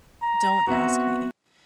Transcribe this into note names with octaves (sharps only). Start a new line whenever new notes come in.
A#5
B3 C4 F#4 E5